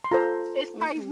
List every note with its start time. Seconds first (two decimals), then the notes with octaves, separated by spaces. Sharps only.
0.04 C6
0.11 F4 A4 C5 A#5